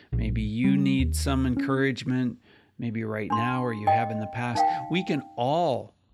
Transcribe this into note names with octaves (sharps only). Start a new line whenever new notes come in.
A#1
G3
D#2
C#4
D4 C6
D#5 G5
D#4 F5 G5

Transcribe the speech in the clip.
maybe you need some encouragement, maybe right now or you have in the past. We can all